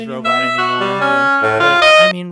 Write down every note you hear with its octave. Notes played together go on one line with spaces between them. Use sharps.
E5
F#4
G3
C#4
A2
F4
D#5